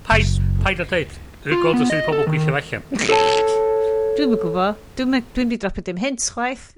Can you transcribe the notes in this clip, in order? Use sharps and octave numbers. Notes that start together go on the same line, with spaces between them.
F#1
F4
B3
D#5
A4
D#3
A4 C#5 A5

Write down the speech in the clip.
paid, paid a dweud. Rwy'n gweld os ydy pobl gweithio allan. Dwi'n mynd gwybod. Dwi'n mynd dwi, dropio dim hint chwaith.